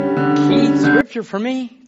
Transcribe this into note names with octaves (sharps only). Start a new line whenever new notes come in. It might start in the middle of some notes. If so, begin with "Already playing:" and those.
Already playing: D3 G3 C#4
D3
G3 C#4
D3 G6